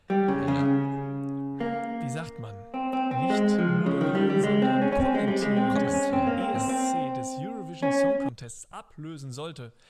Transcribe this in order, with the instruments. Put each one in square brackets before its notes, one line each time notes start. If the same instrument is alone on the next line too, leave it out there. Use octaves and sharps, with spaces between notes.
[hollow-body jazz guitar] G3
C#3
C#3
A#3
C4
C4
C4
G#3
F3
C#3
D#3
G3
G3
G#3
C4
C#4
C#4
C4
G#3
G3
G#3
C4
C#4
C#4
C4
A#3
C4
C4
C4
C#4